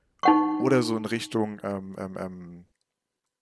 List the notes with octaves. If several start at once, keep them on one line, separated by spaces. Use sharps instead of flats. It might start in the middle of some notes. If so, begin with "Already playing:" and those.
D#4 F#5 C#6